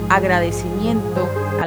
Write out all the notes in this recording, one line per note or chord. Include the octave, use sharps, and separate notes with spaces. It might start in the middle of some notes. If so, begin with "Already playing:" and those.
Already playing: A#1 G#2 F3 G#3 G#4
G2 D#3 G3 C5
G#4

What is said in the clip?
agradecimiento a